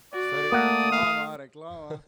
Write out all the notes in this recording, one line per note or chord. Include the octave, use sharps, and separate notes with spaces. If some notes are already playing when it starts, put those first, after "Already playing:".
F#4 D5
A3 A#3 F#5 D#6
F5